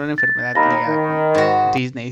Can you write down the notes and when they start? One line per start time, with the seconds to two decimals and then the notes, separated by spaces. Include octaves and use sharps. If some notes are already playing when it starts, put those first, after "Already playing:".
0.18 A6
0.55 D#2 A#5 B5 A#6
0.87 D#3
1.35 G#2 F#4